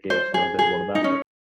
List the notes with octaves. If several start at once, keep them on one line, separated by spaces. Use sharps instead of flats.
C5
G#4
G#4
D#4
C#4